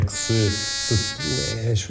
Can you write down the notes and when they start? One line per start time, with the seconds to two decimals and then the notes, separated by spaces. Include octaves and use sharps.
0.14 D4
0.48 C#4
1.19 D4